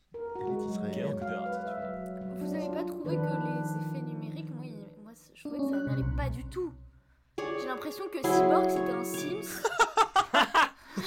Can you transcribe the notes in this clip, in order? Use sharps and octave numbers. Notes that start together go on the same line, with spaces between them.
A#4
F#4
G#3
F#3
C#5
F5
B4
E5
F#3
F#3
D4
F4
D#3 F3 D4 B4
D4
C#4
F#6
C3
B1
G#4 C#5 D5
F#3 E4 G#4 C6
C#5
C#5 D6